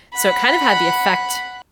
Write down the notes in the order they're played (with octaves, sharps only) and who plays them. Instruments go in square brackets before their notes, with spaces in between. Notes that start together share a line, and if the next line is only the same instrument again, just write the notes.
[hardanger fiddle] F#5 B5